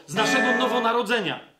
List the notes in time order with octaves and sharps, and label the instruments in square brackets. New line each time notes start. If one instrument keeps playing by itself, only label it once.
[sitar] F#2 A3 G#4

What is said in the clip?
Z naszego nowonarodzenia.